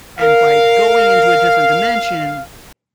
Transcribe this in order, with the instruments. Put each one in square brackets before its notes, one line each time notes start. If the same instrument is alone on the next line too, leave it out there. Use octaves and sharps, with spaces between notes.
[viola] A#4 [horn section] F5